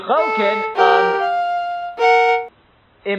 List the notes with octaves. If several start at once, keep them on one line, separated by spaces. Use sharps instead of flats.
A4
G4 A#4
F5
A#4 F#5